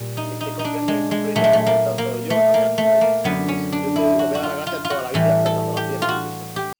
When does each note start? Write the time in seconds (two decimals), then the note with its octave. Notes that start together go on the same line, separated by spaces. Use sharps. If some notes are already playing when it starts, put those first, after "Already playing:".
Already playing: A#2 G3
0.17 D#4
0.41 D#4
0.59 D#4
0.65 D4
0.88 G#3
1.11 G#3
1.35 A#2 F#3 A3
1.44 G#3
1.53 A3
1.67 A#3
1.98 A#3
2.30 A3
2.54 A#3
2.78 A3
3.01 A#3
3.24 F#2 D3 F#3 B3
3.48 C#4
3.72 D4
3.96 E4
4.19 F#4
4.35 F#4
4.43 F4
4.67 F4
4.85 F4
4.90 F#4
5.14 A2 E3 G3 A4
5.46 A4
5.77 G4
6.02 F4
6.09 F#4
6.56 G4